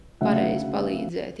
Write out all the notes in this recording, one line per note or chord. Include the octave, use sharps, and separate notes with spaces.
D2 C#3 F#3 E5 F#5